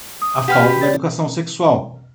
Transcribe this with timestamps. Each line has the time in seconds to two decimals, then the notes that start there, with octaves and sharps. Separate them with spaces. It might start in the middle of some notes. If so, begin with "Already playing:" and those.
0.22 D#6
0.48 G4 B4 F#5 G5 F6
0.63 F#4
0.81 C#5 D5 A6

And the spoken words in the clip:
a falta da educação sexual